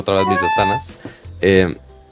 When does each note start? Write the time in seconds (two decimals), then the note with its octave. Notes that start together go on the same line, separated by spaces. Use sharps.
0.18 B5
0.27 F#4
0.35 C#5
0.43 A5